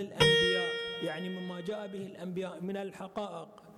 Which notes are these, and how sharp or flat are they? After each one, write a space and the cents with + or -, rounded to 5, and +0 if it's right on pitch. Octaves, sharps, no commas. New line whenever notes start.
A#4 +0